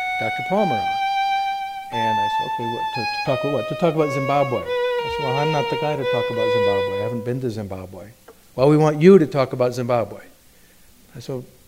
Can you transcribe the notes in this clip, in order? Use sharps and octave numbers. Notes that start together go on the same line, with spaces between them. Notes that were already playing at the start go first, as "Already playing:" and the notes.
Already playing: F#5
G5
A5
A5
G#5
D#5
C#5
B4
A#4
B4
B4